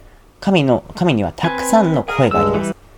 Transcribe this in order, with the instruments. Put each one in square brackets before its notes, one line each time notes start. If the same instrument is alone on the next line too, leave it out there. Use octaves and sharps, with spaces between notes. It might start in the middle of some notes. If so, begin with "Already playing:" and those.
[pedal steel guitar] C4 B4 G#5
[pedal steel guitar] G#4 [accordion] A#4
[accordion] G2 G#3 [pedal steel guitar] E6
[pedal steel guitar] E3 G3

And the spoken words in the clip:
神の神にはたくさんの声があります。